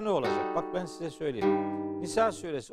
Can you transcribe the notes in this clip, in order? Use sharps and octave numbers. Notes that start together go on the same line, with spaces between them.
G3 D#4 F#4 A4
G2 D#3 G3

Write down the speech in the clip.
ne olacak? Bak ben size söyleyeyim. Nisa suresi